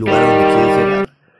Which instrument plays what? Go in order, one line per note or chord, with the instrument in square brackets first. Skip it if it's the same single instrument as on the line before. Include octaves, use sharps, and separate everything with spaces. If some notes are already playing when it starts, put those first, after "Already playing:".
[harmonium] D#3 [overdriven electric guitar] G3